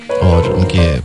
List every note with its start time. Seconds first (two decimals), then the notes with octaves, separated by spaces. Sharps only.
0.09 B4 C#5
0.20 A#4 C5
0.32 A4 B4
0.43 G2 D#3 F#3 A#4 C5
0.78 C5 D5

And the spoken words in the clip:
और उनके